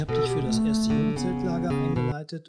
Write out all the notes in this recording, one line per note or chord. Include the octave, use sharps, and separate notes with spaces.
B2 A4
G4
A3
D3
C#3 B3
C#3
B2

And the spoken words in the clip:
habe dich für das erste Jugendzeltlager eingeleitet